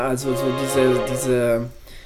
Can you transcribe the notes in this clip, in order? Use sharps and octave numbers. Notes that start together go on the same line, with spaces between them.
F4 G#4 C5 C#5 D#5